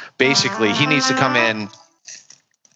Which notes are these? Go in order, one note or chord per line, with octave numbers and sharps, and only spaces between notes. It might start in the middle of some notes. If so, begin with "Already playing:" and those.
A#3
G3
G3
A3
A#3
A3
C4
C4
C4
D4
E4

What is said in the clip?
basically he needs to come in